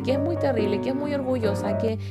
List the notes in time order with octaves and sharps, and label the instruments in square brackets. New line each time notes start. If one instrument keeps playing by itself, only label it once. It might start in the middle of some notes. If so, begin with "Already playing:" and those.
Already playing: [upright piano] D3 G3 A#3
[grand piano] D5
C#5 D#5
C#5 D#5
[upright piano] B2 F#3 A3
[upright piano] G#2 F3 A#3 [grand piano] C5 D5
[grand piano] E5
C#5 D#5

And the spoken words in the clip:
que es muy terrible, que es muy orgullosa, que,